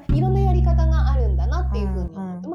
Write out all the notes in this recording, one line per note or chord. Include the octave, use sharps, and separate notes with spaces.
C2 A3